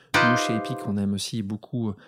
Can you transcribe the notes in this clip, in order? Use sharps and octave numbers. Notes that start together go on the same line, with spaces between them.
D#4 F4 G4 B4 C5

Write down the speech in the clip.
nous chez Epic, on aime aussi beaucoup